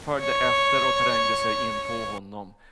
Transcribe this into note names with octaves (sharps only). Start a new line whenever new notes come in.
C#5